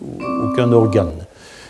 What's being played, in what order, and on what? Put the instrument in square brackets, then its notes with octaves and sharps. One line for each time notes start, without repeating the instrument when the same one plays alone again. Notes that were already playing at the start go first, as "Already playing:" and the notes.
[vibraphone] C4 D5 C#6 D6